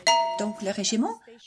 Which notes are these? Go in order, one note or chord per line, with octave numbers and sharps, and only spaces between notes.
E5 A#5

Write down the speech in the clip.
Donc le régiment